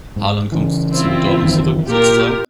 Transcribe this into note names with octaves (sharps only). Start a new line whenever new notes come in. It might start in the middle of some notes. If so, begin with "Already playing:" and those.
G#2
C#3 E3
C4 E4 F4
F#1 D#3 E3
A#2 F4 G4 A#4